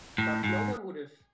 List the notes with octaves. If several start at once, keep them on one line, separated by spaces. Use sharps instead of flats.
A2
G#2